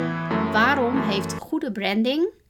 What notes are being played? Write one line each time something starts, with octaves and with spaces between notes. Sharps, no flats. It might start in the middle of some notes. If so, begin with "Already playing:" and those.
Already playing: A2 E3 B3 E4
F#2 F#3 A3 E4
F#2 E3 A3